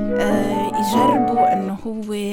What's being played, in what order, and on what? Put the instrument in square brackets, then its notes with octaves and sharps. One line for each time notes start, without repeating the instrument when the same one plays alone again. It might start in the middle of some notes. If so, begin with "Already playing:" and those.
Already playing: [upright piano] A2 G#3 C#4
[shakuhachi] B4
[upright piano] B2 A3 D4 [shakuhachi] D5
[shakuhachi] A5
A5
[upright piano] B2 A3 D4 [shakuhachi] B5
[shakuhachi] F#5
F#5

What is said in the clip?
آه يجربوا إنه هو